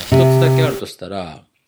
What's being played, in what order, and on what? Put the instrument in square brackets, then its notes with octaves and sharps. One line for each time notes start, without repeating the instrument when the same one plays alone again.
[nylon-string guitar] C3